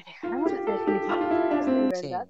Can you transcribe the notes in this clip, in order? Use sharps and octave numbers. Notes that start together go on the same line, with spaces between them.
F4
G4
A4
G4
F4
F4
E4
D4
C4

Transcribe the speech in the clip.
dejáramos de hacer gilipollas de verdad